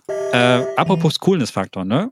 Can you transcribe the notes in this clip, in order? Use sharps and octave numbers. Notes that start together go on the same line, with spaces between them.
G4 D#5 E5
E3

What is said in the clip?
Äh, apropos Coolness-Faktor, ne?